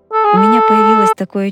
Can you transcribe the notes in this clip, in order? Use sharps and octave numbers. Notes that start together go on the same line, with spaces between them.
A4
G#4
A4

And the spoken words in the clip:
У меня появилось такое